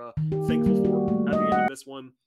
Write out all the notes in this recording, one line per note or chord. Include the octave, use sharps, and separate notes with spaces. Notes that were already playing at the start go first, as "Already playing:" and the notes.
D#3
G4
A#3
G3
F#4
A3
D#5
F#5